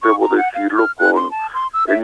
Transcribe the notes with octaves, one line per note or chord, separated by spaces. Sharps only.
C#6
A#5
F#5
F5
F6
F#6
C6
A5
C6
E6
E5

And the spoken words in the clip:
debo decirlo, con en